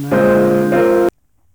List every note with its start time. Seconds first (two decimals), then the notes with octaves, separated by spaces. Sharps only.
0.11 A#2 G#3 C4 F4 C5
0.72 C4 F4 A#4